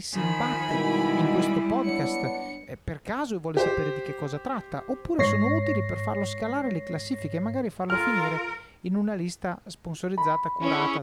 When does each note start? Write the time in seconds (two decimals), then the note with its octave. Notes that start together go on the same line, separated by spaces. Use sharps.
0.13 D#3 F3 G#5 B5
0.69 B2 D#3 G3 G#3 E4
1.85 B3 D4 C#5 C#7
3.57 G4 C5
5.19 G#2 C#5 A#6 C7
7.90 F4 A4 A#4 F6
10.18 B5
10.61 C#4 E4 G#4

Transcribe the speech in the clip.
si imbatte in questo podcast eh, per caso e vuole sapere di che cosa tratta, oppure sono utili per farlo scalare le classifiche e magari farlo finire in una lista sponsorizzata, curata